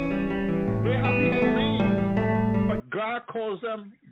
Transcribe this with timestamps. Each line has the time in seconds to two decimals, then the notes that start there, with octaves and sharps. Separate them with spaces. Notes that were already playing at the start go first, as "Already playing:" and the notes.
Already playing: E3 C#4
0.11 G3
0.30 G3
0.49 E3
0.68 A2
0.85 E3
1.04 G3 B3
1.23 E3
1.32 B3
1.42 E3 A3
1.61 A2
1.80 E3 G3
1.98 G3
2.16 A2 A3
2.35 G3
2.54 G3